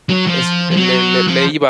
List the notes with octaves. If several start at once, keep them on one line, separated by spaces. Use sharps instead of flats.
F#3
F3
F3
F#3
F3